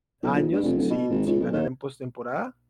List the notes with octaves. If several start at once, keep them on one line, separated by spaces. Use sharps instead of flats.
B1
A#1
G2
F1
D1
B2
G#1
C#2
B1
D#2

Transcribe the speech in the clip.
años sin, sin ganar en postemporada.